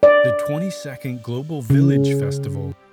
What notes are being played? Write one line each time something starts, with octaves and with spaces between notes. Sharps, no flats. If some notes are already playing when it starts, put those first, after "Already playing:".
D5
C#3